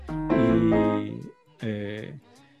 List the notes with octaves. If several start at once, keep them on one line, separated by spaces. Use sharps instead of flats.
D#3
A3 C4 E4
E3
C4 D#4 G#4 D#5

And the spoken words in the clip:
y eh,